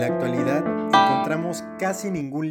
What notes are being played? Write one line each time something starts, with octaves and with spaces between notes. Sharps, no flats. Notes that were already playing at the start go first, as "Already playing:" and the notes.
Already playing: E3 E4
F3
D4
A3
G3 E4 G4